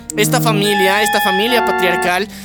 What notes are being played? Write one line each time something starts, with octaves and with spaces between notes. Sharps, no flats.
D#3 A#3
G#5 G#6 A6
A#3 F#4 F5 A5